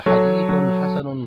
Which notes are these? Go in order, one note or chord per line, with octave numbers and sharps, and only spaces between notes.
F#3 A4 C#5
F#3